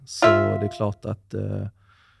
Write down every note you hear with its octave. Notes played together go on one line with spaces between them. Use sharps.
F4 E5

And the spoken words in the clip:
Så det är klart att eh,